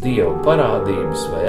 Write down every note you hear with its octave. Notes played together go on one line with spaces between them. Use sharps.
D3 G3 A#3 F#4 G#4
G4 A4
G#4
G4 A4
A#4
B4
D#3 F#3 A3 C#4 G#4 A#4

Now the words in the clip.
dievu parādības vai